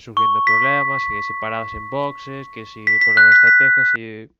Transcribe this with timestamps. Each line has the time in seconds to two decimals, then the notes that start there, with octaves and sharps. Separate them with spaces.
0.17 C#6
0.47 B6
2.87 B6
3.01 B6
3.17 F#6
3.32 B6
3.47 B6